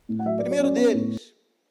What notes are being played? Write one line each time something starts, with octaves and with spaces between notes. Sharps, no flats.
A2
F#5
F#3 E5
D5
F#3
C#5
C#4 D5
B3 C#5
A2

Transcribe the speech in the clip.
Primeiro deles,